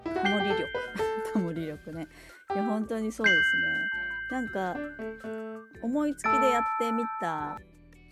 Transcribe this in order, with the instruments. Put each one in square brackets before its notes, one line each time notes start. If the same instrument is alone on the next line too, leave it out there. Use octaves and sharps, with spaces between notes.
[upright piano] E4
F#4
[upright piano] G4 [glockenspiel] G6 C7 G7
[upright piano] G4
A4
B4
A4
G4
[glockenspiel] G6 C7 F#7
[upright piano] D4
A3
A3
[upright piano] A3 [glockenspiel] A5 E6 A6 D7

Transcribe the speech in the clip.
タモリ力。タモリ力ね。いや、本当にそうですね。なんか、思いつきでやってみた、